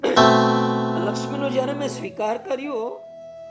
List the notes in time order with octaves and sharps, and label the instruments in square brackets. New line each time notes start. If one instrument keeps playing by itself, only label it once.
[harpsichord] B2 A3 C4 E5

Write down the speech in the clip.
આ લક્ષ્મીનો જ્યારે મેં સ્વીકાર કર્યો,